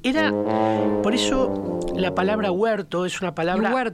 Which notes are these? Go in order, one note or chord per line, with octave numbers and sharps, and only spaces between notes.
G#2
A2
G#2
G#2
G2
F2
F#2